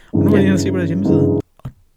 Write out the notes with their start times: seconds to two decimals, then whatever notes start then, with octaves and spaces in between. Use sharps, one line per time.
0.13 G1 F#2 C#3 E3 G#3
1.05 G1 F#2 C#3 E3 G#3